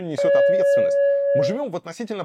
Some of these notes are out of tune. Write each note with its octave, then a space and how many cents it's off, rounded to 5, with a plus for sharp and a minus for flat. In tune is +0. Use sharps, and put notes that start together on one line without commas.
C#5 +20